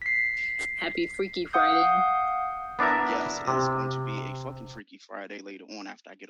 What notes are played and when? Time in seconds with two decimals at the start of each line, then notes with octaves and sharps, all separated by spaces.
0.02 B6 C7
1.53 F5 F#5 D#6 G6
2.79 B3 D4 E4 A#4 E5
3.48 C3